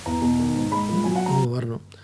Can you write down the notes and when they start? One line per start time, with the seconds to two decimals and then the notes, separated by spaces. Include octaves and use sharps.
0.06 E2 A#5
0.22 B2
0.39 D#3
0.55 G#2
0.71 G#3 B5
0.88 A#2
1.04 F#3 G#5
1.16 F#5
1.26 A#5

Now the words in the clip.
ம், வரணும்.